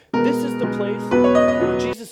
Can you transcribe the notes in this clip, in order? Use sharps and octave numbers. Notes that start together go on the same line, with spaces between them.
B2 G#3 B3 A#4
B2 G#3 B3
E2 B2 F#3 B3 B4
C#5
D#5
D#5
E2 B2 F#3 B3